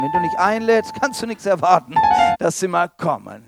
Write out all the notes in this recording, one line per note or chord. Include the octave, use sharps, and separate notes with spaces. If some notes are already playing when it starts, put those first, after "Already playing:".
Already playing: A5
A5
A5
G#5
F#5
F5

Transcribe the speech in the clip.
Wenn du nicht einlädst, kannst du nichts erwarten, dass sie mal kommen.